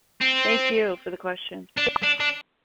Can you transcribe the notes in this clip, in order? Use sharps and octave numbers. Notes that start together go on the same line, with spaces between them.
C4
D4
D4
D4